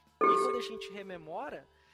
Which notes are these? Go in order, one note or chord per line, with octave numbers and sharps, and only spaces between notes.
G4 A4